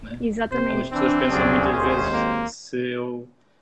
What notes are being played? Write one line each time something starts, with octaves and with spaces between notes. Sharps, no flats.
C3 C5
E3 C4 D4
D2 G2 C#3 F#3 C#4 D4 G#4
G#1 D#2 C5
A#3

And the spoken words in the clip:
Né? Exatamente. As pessoas pensam muitas vezes se eu,